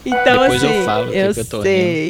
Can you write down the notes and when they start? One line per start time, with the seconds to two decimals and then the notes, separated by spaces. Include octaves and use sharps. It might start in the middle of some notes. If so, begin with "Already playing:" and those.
0.12 B4 F#5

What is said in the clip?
Então, Depois assim, eu falo eu que eu tô sei.